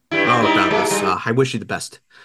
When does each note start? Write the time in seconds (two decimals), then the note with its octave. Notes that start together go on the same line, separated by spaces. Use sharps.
0.11 G2 G3 E4
0.25 C4
0.42 G3 D#4 E4
0.71 G#3 A#3
0.91 G3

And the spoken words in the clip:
Oh, Douglas, uh, I wish you the best.